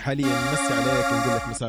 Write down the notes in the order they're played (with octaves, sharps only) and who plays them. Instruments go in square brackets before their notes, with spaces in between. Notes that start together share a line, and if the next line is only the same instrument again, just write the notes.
[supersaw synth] C#4 F5 D6 A#6 D7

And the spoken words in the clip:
حاليا نمسي عليك نقول لك مساء